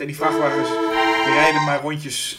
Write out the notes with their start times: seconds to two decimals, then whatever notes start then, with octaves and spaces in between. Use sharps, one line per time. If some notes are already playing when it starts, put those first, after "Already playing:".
0.20 E4 A4
0.88 G5 A#5 C6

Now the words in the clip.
En die vrachtwagens rijden maar rondjes.